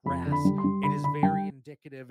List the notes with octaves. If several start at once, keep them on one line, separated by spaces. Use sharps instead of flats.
F2 B5
D3
B5
G3
C6
G3
D3 B5
D3 B5
G3 G5